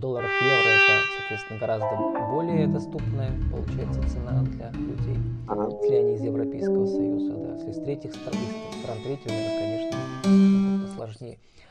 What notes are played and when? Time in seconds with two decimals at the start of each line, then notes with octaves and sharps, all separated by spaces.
0.19 G4
1.80 C5 E5 G5 A5 B5
1.98 A#3 C#4 D#4 E4 C5
2.14 D5 A5
2.49 G2 D#3 G3 D#4 E4
2.98 A2
3.28 D#1
3.42 D2
3.56 G#2
3.68 C2
3.81 C2
4.02 D2
4.28 C3
4.45 A3
4.74 D3
4.98 A#2
5.15 E4
5.49 G#2
5.79 G#4
6.19 C#4
6.60 G3
6.92 D4
7.32 E3
7.72 D#4
8.14 B2
8.33 A3
8.72 F#4
9.28 E4
9.92 C3
10.24 G3